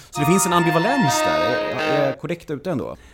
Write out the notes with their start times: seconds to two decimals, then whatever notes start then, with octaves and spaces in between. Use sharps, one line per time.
0.15 F4 F5 A#5 D6 D#6
0.46 C5 D#5 A5
1.07 D#4
1.47 G#3
1.79 D#3